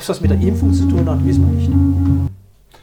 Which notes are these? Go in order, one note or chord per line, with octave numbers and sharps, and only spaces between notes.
F2 G3
A#3
F2 C#4
C#4
A#3
C#3 C4
C#4
F2
A#3
C4
F2 C#4
C#4
C#3